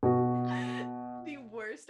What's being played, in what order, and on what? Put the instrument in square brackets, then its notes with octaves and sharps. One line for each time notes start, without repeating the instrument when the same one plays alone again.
[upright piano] B2 F#4